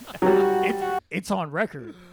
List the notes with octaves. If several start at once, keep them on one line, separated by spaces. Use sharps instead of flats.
F#3
G3 F#4
F#4